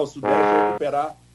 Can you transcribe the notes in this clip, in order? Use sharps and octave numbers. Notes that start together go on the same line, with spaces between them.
G#2